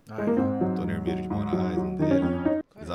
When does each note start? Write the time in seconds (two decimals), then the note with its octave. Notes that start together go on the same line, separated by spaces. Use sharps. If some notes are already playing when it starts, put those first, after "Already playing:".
0.18 G#3
0.27 A#3
0.37 G#2 C4
0.61 F#3
0.84 G#2
1.07 F#3
1.30 G#2
1.53 F#3
1.77 F#3
1.99 D#3 D#4
2.11 C#4
2.22 F2
2.45 D#4